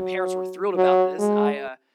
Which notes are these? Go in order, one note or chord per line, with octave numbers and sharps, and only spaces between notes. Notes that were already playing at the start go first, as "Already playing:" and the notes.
Already playing: F#3
F#3
G#3